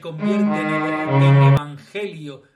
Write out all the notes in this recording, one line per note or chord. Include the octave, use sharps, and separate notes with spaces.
G#3
D#3
C#3